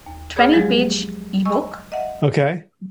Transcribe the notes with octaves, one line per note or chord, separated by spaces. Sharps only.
D#2
G#4 C#5 B5 D#6 F6
F3 F#3 G#3 G4 G#4
D#5 G#5 C#6 E6
D#5 E5 F#5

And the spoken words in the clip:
20 page ebook Okay.